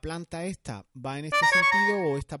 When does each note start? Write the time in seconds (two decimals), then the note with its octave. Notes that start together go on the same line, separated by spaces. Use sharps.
1.33 D5
1.43 A#5
1.52 C#5
1.62 C#6
1.72 A#5